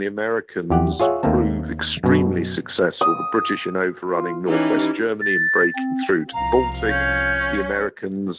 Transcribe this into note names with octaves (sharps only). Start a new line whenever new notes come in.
E2 G4 F#5
F4 G#4 C#5 E5 F#5
D#2 A3 A#3 C4 A5
F#2 B2
D#6
F4
E3 C#4 D#4 G4
A6
C4
C2 F3 F5 A#5
C#4 G6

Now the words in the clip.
the Americans prove extremely successful. The British in overrunning northwest Germany and breaking through to the Baltic, the Americans